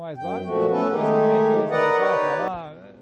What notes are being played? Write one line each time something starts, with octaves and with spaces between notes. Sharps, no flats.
F#2 G5
A#2 F3 A3 F#4
A3 B3 C#4 A4 B4
D#3 G#3 A3 D#4 G4 G#4
A#4 B4 D5 D#5 F#5
D#4 G4 B4 C#5 D5